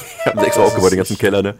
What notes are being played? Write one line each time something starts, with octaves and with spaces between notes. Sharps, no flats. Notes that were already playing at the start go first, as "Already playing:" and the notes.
E5
D5 D#5 A#5